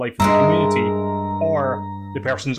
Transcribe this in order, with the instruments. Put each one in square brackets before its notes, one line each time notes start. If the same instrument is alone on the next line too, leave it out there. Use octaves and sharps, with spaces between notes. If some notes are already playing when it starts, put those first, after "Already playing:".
[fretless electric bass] G2 [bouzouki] G#3 A#4 E5 [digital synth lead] A#5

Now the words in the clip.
life of the community, or the persons